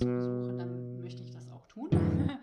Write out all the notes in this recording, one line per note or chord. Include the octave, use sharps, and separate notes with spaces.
B2
F2 G#2 D3 E3